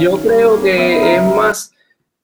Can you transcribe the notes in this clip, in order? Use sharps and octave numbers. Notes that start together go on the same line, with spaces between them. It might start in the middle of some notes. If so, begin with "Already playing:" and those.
Already playing: C#4 F5
D#3
G3
A#3
C#4
B3 E5
D#4 B4
A#4
C#3
F#3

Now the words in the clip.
yo creo que es más